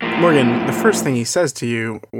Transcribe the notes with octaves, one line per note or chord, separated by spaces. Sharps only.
A2 F3 A#3